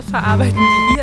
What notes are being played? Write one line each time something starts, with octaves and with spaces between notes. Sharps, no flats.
G2
A3 C6